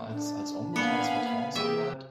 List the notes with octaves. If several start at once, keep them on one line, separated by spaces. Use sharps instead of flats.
D4
A#3 B3 F5 G#5 B5
E3 A#3 G4 G#4 E5